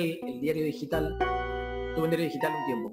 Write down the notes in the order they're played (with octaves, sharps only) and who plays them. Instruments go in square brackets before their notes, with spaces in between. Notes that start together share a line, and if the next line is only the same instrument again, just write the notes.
[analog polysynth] B3
A#1 G4 F#6
[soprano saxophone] B3 [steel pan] F#4 [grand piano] F#5
[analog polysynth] F4 B5 [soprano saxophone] A#5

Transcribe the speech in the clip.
el, diario digital, tuve un diario digital un tiempo,